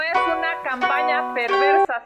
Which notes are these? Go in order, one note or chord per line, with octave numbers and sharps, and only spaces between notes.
F#4 B4 D5
B3 F#4 B4
G4 C#5 G5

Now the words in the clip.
es una campaña perversa,